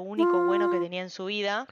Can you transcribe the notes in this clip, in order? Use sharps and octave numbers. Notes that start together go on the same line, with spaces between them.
E4
F4